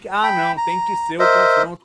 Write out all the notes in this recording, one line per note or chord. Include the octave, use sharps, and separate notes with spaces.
G5 B5
A#5
A#4 C5 D#5 E5